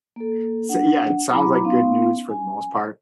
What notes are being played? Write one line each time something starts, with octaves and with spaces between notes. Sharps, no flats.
A#3 A4
D4 F#5
F#3 E4 A#5 B5 D6
B3 C#4 D#4 F5 C6
C#4 G#5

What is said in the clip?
so, yeah, it sounds like good news for the most part.